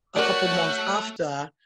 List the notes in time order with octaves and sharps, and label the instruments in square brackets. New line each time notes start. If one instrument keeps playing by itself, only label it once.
[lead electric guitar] A3 [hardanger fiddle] F#4 C#5 [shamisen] A#4 D5 [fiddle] F#6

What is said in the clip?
a couple months after,